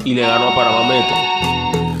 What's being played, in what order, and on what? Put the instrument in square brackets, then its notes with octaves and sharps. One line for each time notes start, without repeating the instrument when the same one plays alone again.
[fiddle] F#4 A#5